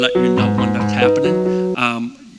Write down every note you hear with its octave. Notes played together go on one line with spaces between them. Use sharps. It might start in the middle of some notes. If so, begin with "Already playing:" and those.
Already playing: B4
F#3
G#2
G#2
G#2
D#4 B4
F#3
F#3